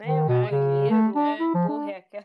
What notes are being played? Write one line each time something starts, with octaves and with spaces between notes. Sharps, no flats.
D#3
B2
C#3
A3
D4
E4
F3
D4